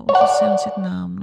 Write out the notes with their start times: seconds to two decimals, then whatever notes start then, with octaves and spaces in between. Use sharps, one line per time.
0.09 C#5
0.15 F#5
0.21 D5